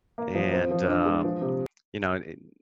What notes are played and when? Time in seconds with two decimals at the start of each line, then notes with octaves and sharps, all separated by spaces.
0.18 A#3
0.35 F3
0.53 C4
0.71 F3
0.88 D4
1.06 G#3
1.24 F3
1.41 C3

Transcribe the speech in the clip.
and uh, you know